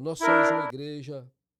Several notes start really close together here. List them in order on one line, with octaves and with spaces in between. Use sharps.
E4 A#4 D4